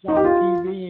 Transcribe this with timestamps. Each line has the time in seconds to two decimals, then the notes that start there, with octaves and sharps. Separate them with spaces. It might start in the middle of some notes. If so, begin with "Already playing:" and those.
0.08 D#4
0.16 G4
0.25 F4